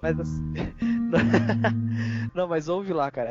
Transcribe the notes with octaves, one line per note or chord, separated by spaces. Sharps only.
D#2
A#3
A2 A#3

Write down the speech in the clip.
mas assim. não, mas ouve lá, cara.